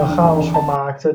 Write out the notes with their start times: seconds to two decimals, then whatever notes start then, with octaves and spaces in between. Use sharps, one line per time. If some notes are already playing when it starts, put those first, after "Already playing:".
Already playing: E2 G5
0.09 D3
0.24 E2
0.39 D3
0.54 A5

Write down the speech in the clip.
een chaos van maakte.